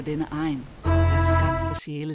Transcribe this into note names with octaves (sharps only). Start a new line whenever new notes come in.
F1 E4